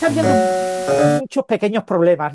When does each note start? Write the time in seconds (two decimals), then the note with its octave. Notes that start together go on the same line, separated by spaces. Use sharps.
0.23 F#3
0.88 C#3
0.98 D3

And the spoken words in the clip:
Está habiendo muchos pequeños problemas.